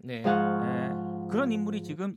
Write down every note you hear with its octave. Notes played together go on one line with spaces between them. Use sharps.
G#2 F3 G#4 F5 F#5 C#6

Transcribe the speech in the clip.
네. 에, 그런 인물이 지금